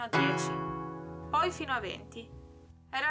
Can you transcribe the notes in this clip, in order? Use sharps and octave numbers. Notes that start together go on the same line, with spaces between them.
C#3 E3 C#4 F#4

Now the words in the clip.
a dieci, poi fino a venti era